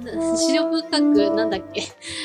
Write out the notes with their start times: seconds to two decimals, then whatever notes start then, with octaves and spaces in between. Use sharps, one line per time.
0.13 E4
0.39 E4
0.92 D4
1.19 E4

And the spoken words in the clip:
視力深く、なんだっけ？